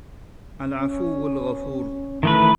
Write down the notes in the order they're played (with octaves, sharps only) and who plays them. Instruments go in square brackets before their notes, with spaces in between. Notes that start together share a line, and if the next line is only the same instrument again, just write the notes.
[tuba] C#4
[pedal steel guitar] D#3 A3 B4 [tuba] E3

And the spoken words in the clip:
العفو الغفور